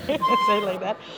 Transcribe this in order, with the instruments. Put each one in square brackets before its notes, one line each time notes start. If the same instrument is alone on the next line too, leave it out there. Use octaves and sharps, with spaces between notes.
[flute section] C6